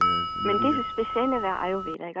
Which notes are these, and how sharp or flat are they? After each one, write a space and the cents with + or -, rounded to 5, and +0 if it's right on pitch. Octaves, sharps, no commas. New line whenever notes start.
E6 -20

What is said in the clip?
Uh, det Men det er det specielle ved Ayurveda, ikke?